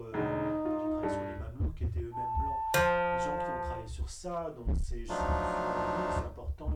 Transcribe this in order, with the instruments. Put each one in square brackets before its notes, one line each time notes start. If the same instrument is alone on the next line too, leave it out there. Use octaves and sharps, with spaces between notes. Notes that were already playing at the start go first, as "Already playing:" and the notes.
[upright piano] E1 D2 [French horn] D#4
[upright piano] F4
G2 A4
[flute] A5
[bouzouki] F3
[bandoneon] F3 F#3 A3 D4 D#4 F4